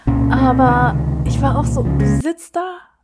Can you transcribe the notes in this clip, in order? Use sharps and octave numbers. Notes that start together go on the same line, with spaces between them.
C2 A#2 C#4
C4
C#2 C3 D#3
C2 A#2
C#2 C#3 F3
G#3